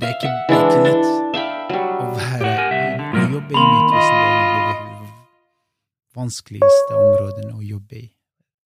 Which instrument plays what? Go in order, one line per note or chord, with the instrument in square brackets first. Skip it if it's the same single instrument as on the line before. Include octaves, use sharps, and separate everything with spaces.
[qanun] E5 F5
E5 F#5
E3 G#3 D4 E4
D4 A4
E5 F5 G5 B5
F#3 G3
[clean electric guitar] A2 [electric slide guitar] G4 F#5
[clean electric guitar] A#4 G#5
C2 E5
D3
[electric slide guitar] A2 F#3 [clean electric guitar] F4 A#4
[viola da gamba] D#3 A#3 [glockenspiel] B5 C6
[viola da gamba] F4 D#5
[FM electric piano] C#5